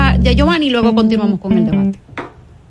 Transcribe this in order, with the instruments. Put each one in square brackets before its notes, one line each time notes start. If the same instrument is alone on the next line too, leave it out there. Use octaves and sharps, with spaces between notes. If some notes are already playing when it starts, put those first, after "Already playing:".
Already playing: [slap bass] C#2 C#3 F#3
A3
A3
G3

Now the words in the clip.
de Giovanni y luego continuamos con el debate.